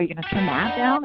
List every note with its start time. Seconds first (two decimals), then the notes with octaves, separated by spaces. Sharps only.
0.23 F#4 G4
0.36 A3 E4 B4
0.51 F#4 E5
0.65 D4 D#4 F#5